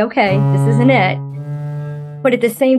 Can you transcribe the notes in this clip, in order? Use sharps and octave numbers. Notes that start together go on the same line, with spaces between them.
C#3
D3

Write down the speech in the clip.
okay, this isn't it. But at the same